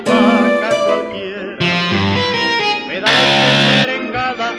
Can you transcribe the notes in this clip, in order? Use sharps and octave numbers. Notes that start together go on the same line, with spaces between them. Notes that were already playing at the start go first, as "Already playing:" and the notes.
G#3 A#3 B3 D5
E4 D5 D6
B4
F3
G2
B4
A#4
G#4
C#2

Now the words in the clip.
vaca cualquiera. Me da leche merengada,